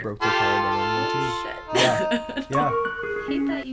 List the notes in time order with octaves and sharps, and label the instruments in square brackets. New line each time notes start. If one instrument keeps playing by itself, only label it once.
[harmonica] F4 G4 A4
F4 A4
D#4
[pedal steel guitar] C#6
A#4
F#6
G#4
G#4
C#4
E5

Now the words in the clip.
that broke their collarbone on one Oh too. shit. Yeah. Yeah, Hate that you.